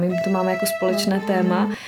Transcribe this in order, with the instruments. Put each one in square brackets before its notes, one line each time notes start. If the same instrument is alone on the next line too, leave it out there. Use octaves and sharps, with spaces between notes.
[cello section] E5
G#3 A4